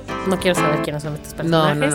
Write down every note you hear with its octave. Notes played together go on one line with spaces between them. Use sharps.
A2 G3 C4
A2 E3 A3 C4 E4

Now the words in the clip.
No quiero saber quiénes son estos No, personajes.